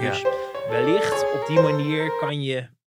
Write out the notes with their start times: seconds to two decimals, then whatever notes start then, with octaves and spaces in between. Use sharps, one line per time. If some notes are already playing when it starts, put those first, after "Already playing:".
Already playing: G4
0.25 C5
0.55 C#5
0.69 A4
0.84 D5
1.12 G#4 C#5
1.42 A#4
1.56 C5
1.70 A4
1.99 A#4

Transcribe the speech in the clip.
Ja. Dus wellicht op die manier kan je